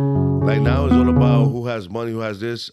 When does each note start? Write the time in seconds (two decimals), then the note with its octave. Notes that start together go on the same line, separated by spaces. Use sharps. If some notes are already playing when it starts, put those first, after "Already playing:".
Already playing: C#3
0.15 F#2
0.41 C#3
0.66 E2
0.91 B3
1.16 C#3